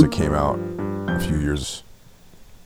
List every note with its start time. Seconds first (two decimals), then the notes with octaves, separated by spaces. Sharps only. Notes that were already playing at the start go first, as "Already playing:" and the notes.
Already playing: A#3
0.20 G2
0.49 F3
0.79 G2
1.08 F2 G6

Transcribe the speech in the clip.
that came out a few years.